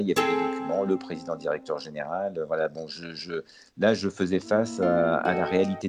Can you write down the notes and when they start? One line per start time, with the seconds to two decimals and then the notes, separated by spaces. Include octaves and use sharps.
0.16 C4 G#4 A4
4.42 A#3 E4
4.82 F4
5.25 F#4 A4 D#5 G5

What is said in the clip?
il y avait des documents, le président directeur général. Euh, voilà, bon, je, là, je faisais face à, la réalité